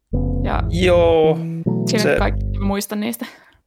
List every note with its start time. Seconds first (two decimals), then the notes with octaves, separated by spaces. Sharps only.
0.13 F1 C#3 B3
0.52 G#1 E2
1.24 E3
1.66 B2 E3 F#3 A3
2.18 G1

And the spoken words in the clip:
ja Joo. Siinä se... kaikki muistan niistä.